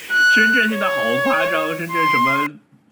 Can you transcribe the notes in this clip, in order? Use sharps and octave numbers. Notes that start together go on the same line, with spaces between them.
F#6
C#5
C6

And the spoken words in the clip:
深圳现在好夸张，深圳什么